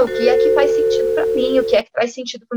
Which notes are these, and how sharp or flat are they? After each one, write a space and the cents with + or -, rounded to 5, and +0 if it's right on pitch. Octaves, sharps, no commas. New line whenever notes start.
F#4 +0 A4 +35 C5 +0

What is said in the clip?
O que é que faz sentido para mim, o que é que traz sentido para